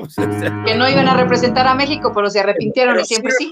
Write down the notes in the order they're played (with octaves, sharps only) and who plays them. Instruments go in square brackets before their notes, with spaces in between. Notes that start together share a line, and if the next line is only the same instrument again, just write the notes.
[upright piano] G#2
[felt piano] G#4 E6
C#3 E3 F#3
A1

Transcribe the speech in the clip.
Pues, que no iban a representar a México, pero se arrepintieron y siempre sí.